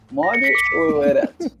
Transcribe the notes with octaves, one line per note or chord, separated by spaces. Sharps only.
A#6
C#7
B6
D6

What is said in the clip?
mole ou ereto?